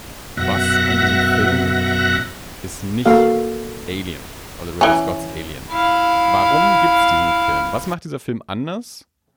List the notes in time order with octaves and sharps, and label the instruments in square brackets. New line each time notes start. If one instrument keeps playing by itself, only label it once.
[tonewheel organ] F#2 B2 E5 F#5 F#6 A#6
[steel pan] A#3 F#4 A4 F5
[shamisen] E3 C#4
[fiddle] E4 F5